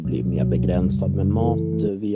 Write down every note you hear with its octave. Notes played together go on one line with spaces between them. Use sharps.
C#2 B2 F#3
C#2 B2 F#3
F#2 C#3 G3
F#2 C#3 G3
E3 A3 E4 A4
E3 A3 E4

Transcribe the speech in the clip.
blir mer begränsat med mat. Vi